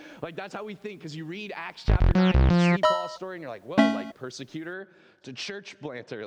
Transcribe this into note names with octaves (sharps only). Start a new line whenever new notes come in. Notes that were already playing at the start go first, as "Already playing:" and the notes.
G#1
F1
F#3
C2
F3
D#5 B5 E6
A3 C#4 E5